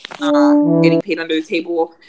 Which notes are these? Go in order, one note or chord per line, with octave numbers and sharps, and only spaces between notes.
D4
E3